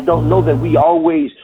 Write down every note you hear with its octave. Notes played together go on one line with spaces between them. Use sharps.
A#1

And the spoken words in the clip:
don't know that we always